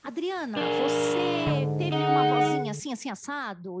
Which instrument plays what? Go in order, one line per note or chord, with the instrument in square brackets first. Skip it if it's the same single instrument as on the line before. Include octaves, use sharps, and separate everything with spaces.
[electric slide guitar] D4 G#4 [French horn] A#4
[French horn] G#2 [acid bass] D3
[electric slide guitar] D#4 [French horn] G#4 [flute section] F#5